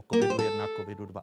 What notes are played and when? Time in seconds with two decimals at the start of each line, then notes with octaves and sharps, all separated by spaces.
0.13 A#3
0.22 G4
0.30 C5
0.39 A4